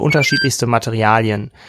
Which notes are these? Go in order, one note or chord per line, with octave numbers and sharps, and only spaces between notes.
C#7
F#6
D7
C7
G6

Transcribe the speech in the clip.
unterschiedlichste Materialien.